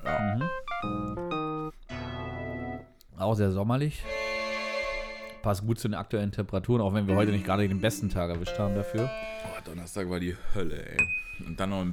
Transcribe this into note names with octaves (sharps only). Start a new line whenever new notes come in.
D#5 F5 F#5
C5
F5 D6
B1 G#2 D#6
F3
D#3 D#6
G1 F2 B2 B3 E5
A3 F4 C#5 D5 C7
F#3 D4 D#4 E7
F3
A3
D#7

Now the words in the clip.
Ja. Mhm. Auch sehr sommerlich. Passt gut zu den aktuellen Temperaturen, auch wenn wir heute nicht gerade den besten Tag erwischt haben dafür. Oh, Donnerstag war die Hölle, ey. Und dann noch in